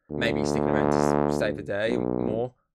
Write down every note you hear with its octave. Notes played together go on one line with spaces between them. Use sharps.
D2
B1